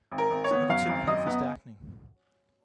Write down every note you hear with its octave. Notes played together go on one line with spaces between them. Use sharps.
G#1
A#4
G#1
C#5
B3
F#2 F5
G#1
F#2 D#5
B3